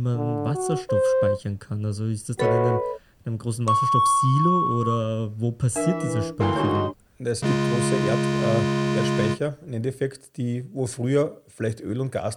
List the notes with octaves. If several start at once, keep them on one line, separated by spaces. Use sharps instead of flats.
D3
F#4
C5
F#4 A4 B4 C#5 D#5
C#6
E3 D4 A#4 E5
D2 E3 A#3 A4 G5 C6
G#3 D4 D#4 F#4 G4 C#5
C#3 G#3 F4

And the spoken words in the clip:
man Wasserstoff speichern kann? Also ist das dann in einem, in einem großen Wasserstoffsilo oder wo passiert diese Speicherung? Es gibt große Erd, äh, Erdspeicher im Endeffekt, die, wo früher vielleicht Öl und Gas